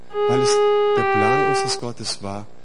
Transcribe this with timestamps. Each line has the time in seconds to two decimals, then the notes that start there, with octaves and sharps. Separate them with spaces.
0.12 G#4
0.97 G4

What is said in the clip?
Weil es der Plan unseres Gottes war,